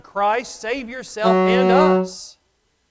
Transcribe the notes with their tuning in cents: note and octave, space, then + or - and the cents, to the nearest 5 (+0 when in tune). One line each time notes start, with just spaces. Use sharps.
F#3 +10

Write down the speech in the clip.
Christ? Save yourself and us.